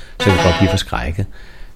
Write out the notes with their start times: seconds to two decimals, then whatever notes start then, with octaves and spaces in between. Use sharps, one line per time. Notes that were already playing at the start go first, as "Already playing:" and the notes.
0.20 B3
0.29 C#4
0.38 E3